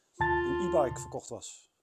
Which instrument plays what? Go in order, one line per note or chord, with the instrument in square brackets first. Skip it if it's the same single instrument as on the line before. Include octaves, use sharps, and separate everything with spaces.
[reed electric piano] D#2 A5 A6 [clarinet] F4